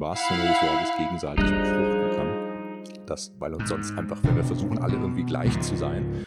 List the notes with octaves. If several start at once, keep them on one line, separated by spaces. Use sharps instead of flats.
E4 F5 F#5 B5
F3 G3 D4 D#4 G#4 D#5 F#6
G#2
B2 D4
B2
C#2 G#2 F3